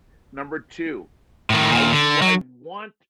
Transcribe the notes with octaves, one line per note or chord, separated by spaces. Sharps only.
A2 D#3
D#2 A#2
D3
F#3